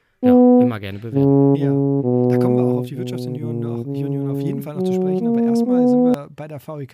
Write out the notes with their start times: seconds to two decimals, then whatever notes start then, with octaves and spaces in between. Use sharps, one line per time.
0.23 B3
1.13 C#3
1.59 C#3
2.04 B2
2.95 B2
3.40 A#2
3.85 C#3
4.76 F#3
5.21 A#3
5.66 B3